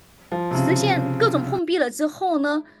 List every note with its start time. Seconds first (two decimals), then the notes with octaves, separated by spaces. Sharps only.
0.32 F3
0.51 C3
0.55 C#3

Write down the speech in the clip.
实现各种碰壁了之后呢，